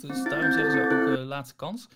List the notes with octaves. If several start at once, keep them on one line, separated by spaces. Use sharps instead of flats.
C4
E4 A6
C4 G6
A4 A6
C4
E4 F#6